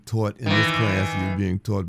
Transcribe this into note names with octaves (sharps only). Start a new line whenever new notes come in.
D#3 E3